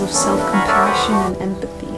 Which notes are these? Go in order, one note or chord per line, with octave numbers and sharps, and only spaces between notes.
A#3 C#4 A4
E4 A4 B4
F5 F#5 G#5 A#5 B5 C#6
A4 A#4 C#5 D5 E5 F#5
G4 C5 F#5 B5 C#6 D#6
A3 F#4 G4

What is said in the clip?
of self compassion and empathy.